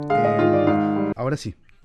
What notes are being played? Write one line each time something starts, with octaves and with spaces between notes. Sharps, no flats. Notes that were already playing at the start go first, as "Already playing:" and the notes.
Already playing: D3
G#3 F5
D#5
D#3 F4
D5
G#2 F5
G3